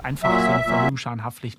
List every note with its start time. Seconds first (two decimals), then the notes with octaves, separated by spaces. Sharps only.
0.23 A#2 F#3 E5
0.64 A#2 F#3